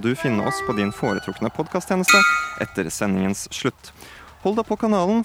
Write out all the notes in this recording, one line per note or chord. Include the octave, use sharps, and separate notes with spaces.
E4
G4
E6
F#6
D#6 F6 B6 C#7 D#7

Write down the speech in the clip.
du finne oss på din foretrukne podkasttjeneste etter sendingens slutt. Hold deg på kanalen,